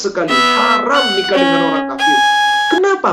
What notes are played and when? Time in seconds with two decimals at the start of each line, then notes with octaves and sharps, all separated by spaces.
0.28 B3 E5
0.94 F#5
1.34 C#4
1.99 G#5